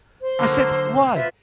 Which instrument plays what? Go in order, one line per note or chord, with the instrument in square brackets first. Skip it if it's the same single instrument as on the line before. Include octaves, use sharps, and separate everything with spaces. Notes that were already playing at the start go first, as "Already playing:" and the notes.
[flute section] C5
[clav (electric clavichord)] D3 F#3 A#3
[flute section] F4 B4 E5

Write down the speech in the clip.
I said, Why?